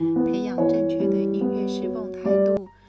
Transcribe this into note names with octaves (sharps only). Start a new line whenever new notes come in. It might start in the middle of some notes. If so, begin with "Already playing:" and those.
Already playing: E3
B3
E3 C#5
G3
B3
F#3
G3 D5